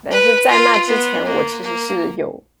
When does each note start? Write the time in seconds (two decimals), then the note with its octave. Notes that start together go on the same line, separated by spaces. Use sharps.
0.11 B4
0.48 F4
0.88 B3
1.26 A#3
1.64 A#3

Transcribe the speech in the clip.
但是在那之前，我其实是有